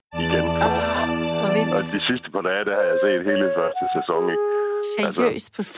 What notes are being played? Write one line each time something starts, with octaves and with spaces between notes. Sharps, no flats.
E2 D5 A5
C5
C#5
F#5
G#4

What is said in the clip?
igen forfra. Ah. Hvor vildt. Og de sidste par dage, der har jeg set hele første sæson, ikke? Seriøst altså, på